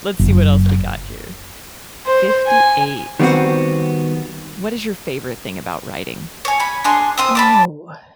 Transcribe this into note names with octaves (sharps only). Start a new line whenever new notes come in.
F#1
C5
G#5
D#3 G3 B3 C4 F#4
C#5 G#5
G#5 B5
D4 G#4 C6
C4 C5 D#6
D5 A5 B5